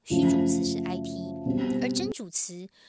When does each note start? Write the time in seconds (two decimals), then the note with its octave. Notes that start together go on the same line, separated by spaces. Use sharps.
0.10 F#2 C#3 F3 A3
1.45 B2 G3 C4